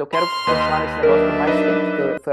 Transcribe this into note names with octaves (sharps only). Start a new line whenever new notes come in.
C6 F6
D#2 B4 D#5
F#3 D4 A#4 E5
D#4 B4 D#5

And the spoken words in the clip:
eu quero continuar nesse negócio por mais tempo. Foi